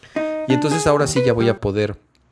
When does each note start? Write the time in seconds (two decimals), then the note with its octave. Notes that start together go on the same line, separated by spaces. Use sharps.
0.16 D#4
0.50 D4
0.71 G#4
0.99 D#2
1.16 B4
1.40 G3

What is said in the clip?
Y entonces ahora sí ya voy a poder